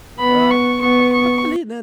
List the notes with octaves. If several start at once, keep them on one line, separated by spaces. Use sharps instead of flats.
B3 B5
C#6
B3 C#6
C#6